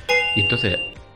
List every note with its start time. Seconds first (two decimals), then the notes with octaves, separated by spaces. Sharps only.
0.09 B4 G#5 C7 F7